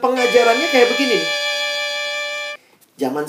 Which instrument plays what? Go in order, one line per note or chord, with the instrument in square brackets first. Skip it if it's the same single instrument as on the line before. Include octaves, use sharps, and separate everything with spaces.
[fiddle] D5 G#5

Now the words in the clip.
pengajarannya kayak begini nih. Zaman